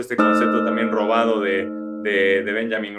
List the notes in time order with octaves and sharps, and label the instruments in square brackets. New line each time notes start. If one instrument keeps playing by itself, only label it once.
[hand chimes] A3 D#4 C5 E6 F6